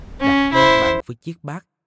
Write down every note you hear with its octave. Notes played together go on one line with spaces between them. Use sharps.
C#4
E4 C5